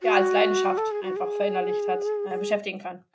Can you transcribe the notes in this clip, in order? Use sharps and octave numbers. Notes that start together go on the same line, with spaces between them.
F#4
A4
G#4
F#4
G#4
G#4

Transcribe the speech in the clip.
ja als Leidenschaft einfach verinnerlicht hat, äh, beschäftigen kann.